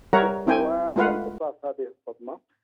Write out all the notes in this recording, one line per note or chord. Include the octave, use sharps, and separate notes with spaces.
G3 A#4 C#5 E5 F#5 A#5
C4 E4 C5 G5 G#5
G#3 A3 F4 B4 F5 F#5